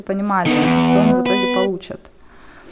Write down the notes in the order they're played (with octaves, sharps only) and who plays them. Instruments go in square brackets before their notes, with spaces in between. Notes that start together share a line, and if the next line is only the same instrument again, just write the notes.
[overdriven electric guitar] D3 D#4 [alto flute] B3
[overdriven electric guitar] E2
B4